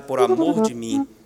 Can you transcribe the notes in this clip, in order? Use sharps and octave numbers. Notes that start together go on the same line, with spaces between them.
G4
F#4
E4
D4
A3
C#4